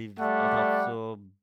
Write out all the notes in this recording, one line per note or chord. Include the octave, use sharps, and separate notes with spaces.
G3 A3 D5 F#5